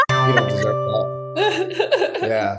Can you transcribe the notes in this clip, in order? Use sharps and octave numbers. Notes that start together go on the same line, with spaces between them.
C3 D5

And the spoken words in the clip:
he don't deserve that. Yeah.